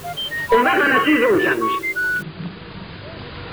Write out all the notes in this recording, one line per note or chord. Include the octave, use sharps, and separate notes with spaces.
F5
G7
A#6
B5
G5
G6
C#6
B6
A6
C#6
C7
F#6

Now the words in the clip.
اون وقت همه چیز روشن میشه.